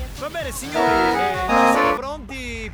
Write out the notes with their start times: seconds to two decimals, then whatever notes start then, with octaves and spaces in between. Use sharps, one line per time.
0.75 B3 E4 A#4 E5 F6
1.14 G#4 F#5
1.33 F#4
1.48 A#3 C4 D#5 G#5 A#5 D#6
1.74 D4 F4 A4 B4 C#5 D5